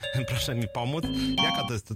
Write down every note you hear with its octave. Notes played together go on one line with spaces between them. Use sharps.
C#5 D5 F7
G#1 B3 C4
F#3 G3 A3 F5 G5 A#5 C#6 G7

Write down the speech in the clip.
proszę mi pomóc. Jaka to jest?